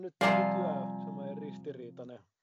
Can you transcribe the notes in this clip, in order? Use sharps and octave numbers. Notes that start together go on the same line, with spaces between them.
C3 F3 G3 F4 D5 F5 G#5 A#5